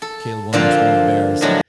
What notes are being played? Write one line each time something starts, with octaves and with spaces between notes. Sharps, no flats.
A4
A#2 D3 F3 C4
A2 D3 F3 F#3 G#3 A3